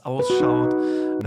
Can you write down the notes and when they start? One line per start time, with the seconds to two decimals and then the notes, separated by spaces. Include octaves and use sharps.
0.19 B4
0.30 F#4
0.40 D#4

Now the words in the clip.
ausschaut, mhm.